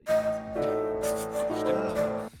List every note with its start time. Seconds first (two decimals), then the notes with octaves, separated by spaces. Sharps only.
0.08 A1 D#5
0.55 A2 A3 D#4 F#4 D5
1.02 A1 D5
1.34 D5
1.49 A2 A3 D#4 F#4
1.65 C5
1.96 A1 D5